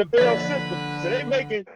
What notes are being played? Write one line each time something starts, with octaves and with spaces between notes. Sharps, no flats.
D3 F3 A#3 B4 C#5 D5